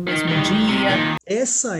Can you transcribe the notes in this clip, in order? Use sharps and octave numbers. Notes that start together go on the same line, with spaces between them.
D#3
A#1 A2 D#3 G3
C3
A#2 D#3 F3 A#3